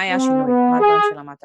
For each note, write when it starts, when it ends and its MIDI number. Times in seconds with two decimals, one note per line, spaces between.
0.11 0.42 60
0.45 0.79 59
0.80 1.08 68